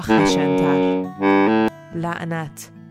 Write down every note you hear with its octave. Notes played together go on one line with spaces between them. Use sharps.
A2
G2
F#2
G2
A2